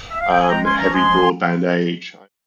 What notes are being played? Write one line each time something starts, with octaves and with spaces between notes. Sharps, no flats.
E5
F5
G5
G#5
G#3 G5 A#5
C#4 G#5 C6
F3 A#5 C#6
G#3 G#5 C6
F3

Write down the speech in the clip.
um, heavy broadband age.